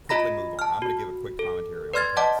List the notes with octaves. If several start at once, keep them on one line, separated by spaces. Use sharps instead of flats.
F4 D#5 A#5 B5 A#6
A5 F6
F#4
A4
B4 D5 C6 F6 G#6 A6
D5 D#5 F#5 A5 D6